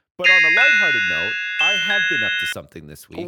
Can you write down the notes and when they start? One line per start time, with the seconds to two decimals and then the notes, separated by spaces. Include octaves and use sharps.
0.24 G#6 A#6 C7 D#7 F7
0.57 F#6 E7
1.59 E7 G7
1.90 G#6